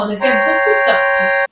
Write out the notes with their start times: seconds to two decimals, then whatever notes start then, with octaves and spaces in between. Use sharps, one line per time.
0.21 C#5 G5 A#5 C6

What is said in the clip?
on a fait beaucoup de sorties.